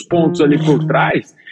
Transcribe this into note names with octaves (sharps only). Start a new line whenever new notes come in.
F3
D#3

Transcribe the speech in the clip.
pontos ali por trás